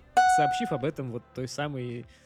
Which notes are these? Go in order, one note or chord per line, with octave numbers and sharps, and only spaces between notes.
F#5